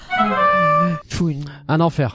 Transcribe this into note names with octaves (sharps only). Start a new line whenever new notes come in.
F#5
E5
G#4
C5
D5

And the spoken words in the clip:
il faut une Un enfer.